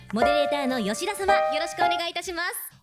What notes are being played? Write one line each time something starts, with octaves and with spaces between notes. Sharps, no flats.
D5 F5
D#5 G5
F5 G#5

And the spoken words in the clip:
モデレーターの吉田様、よろしくお願いいたします。